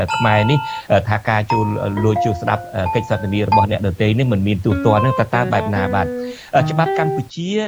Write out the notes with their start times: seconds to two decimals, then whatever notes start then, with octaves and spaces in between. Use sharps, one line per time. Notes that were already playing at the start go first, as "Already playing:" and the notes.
0.08 A5 A#5 F6 E7 F#7
1.50 A#5
1.97 F4
2.16 F5
2.47 C5
2.86 A5
3.12 C#5
3.52 A5
4.72 C#4
4.97 C5
5.34 F#3
5.53 A3
5.76 B3
6.59 D#3
6.86 G4